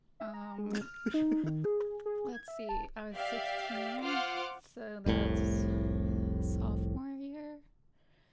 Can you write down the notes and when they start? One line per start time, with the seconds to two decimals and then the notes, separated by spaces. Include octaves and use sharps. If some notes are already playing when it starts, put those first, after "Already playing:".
0.20 E5
0.34 A#5
0.58 G#3
0.81 F6
1.14 D#4
1.44 D#3
1.65 G#4
2.06 G#4
2.33 G#6
2.48 E5
2.69 A5
3.15 G4 D5 E5 F5
4.02 F4 C5 F#5 C6 D6 F6
5.06 F1 C2 A2